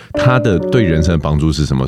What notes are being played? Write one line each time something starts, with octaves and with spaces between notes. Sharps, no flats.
D4
F#3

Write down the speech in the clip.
他的对人生的帮助是什么？